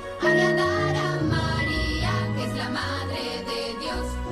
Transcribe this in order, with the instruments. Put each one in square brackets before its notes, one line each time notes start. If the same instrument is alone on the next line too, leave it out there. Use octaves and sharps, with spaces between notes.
[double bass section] D#3 A3 [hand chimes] F4 D#5 A#6
[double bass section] D3
D#2 G#2 C3
[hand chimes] B6
[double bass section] A1 G#3